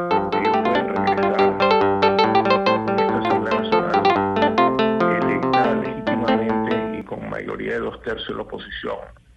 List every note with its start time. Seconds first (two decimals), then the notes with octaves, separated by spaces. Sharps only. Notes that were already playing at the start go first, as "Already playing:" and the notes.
Already playing: F3
0.11 G2 A4
0.32 G2 A4
0.45 A4
0.54 A3 G4
0.65 F4
0.75 G3 D4
0.96 G2
1.07 G4
1.18 G3
1.23 F4
1.39 G2 G4
1.60 G3 C5
1.71 A4
1.81 G2
2.02 G3 A4
2.19 A4
2.24 A2
2.35 G4
2.45 G3
2.50 C5
2.66 A2 C5
2.88 G3
2.98 A4
3.09 A2
3.25 F4
3.30 G2 G4
3.51 A3 C5
3.72 F3 A4
3.94 G2 G4
4.05 G4
4.10 F4
4.16 G2
4.36 A3
4.42 D4
4.58 C3 F4
4.79 A3
5.00 F3
5.22 C3
5.43 C3
5.53 G4
5.64 A3
5.85 A3
6.07 A2 D4
6.28 A3 C4
6.49 A2
6.71 A3